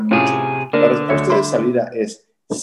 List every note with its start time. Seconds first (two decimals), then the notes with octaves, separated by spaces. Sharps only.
0.11 A2 C3 C#4 F4 G#4
0.73 D3 A#3 D4 A#4
1.09 D2 C#5 E5
1.30 E5 B5 C6